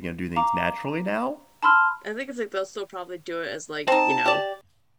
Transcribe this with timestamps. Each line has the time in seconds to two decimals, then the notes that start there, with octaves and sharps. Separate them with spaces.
0.36 F5 A#5 D6
1.63 A5 B5 C6 E6 F6
3.88 C4 D#4 A5
4.26 G4 D5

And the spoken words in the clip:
going to do things naturally now I think it's like they'll still probably do it as like you know,